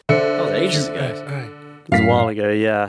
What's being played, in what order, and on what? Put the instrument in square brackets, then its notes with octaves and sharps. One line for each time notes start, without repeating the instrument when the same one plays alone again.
[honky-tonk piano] D3 C#7 [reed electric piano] C5 E5
[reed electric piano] F#2 A2 [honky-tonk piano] F5 B6